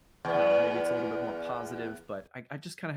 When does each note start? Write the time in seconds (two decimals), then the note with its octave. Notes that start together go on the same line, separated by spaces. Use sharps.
0.25 E2 B3